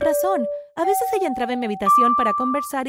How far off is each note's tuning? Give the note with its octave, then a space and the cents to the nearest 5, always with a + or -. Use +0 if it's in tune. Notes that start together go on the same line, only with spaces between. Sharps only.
D5 -15
G5 -45
D6 +0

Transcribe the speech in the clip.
razón. A veces ella entraba en mi habitación para conversar